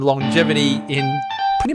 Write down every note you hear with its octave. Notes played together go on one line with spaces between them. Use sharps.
A2 A3 D4 G5
G5
A5
G5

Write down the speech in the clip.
longevity, in pretty